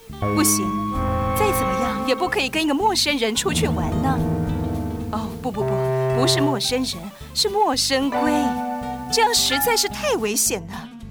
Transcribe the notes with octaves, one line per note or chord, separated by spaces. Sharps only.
G#2 C#6
E1 A1 C4
G3
E2 G#2 D#3 A3 A#3
C3
B3 B4 D5 F#5 A5
G#5 F6 A6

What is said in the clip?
不行，再怎么样也不可以跟一个陌生人出去玩呢。哦，不不不，不是陌生人，是陌生龟，这样实在是太危险了。